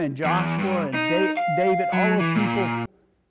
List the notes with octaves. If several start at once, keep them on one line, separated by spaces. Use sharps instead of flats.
E2
G2
D#4
F5
F#3
E3
A#2